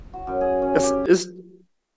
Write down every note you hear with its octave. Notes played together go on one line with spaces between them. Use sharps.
F#4
F#2
G#4
C#4
G4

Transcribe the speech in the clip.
das ist,